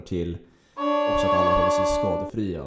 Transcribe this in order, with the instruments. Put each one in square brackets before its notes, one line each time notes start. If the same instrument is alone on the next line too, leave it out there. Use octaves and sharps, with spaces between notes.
[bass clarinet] D4 [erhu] C#5